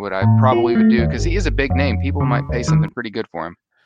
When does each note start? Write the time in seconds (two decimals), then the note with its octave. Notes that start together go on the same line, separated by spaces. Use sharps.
0.22 A2
0.52 F4
0.75 A3
0.98 D#2
1.18 G1
1.70 F2
2.20 C#3
2.49 D2
2.68 D#3